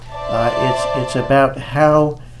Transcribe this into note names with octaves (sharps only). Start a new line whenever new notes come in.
C5 D5 E5 A5